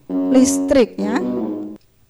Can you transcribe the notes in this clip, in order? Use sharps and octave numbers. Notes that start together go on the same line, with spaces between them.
F#2
G2
B2
A2
G#2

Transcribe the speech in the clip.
listrik ya.